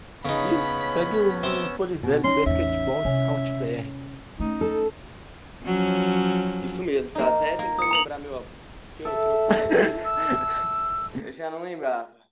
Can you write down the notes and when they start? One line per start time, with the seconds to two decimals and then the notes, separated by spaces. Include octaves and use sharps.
0.25 C#3 B3 C#4 D#4 B5 B6
1.43 C3 C4 E6
2.03 B2
2.24 C#4 D#4 C6
2.46 A1 E2 E5
3.05 C3 C#4 E4
4.40 A3 C#4 D#4
4.61 A4
5.64 F3 F#3 C#4
7.15 A#3 D#4
7.59 A#3
7.79 D#6 C#7
7.91 A#5 F7 F#7
9.05 A4 E5
10.05 E6